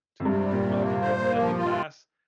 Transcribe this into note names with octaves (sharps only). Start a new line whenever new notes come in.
F2
G2 C3
G3
A#2
C3
A#3
C5
A#3
F3
F4